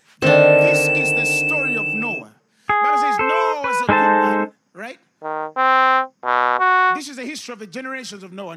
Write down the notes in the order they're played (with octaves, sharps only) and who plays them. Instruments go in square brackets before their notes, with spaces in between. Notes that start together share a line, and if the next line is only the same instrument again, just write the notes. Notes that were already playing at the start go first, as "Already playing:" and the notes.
[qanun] D3 C4 [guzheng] D#3 D4 [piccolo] E7
[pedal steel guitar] G#4
A4 C5
B4
G#3 D#4 A4 C5 A5
[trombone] D#3
C4
B2
F#4